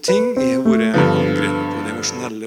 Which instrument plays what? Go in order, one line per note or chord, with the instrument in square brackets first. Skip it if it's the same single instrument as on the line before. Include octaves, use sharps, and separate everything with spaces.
[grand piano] B4
C4
A3
[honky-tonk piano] G2 D3 F3 [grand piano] B3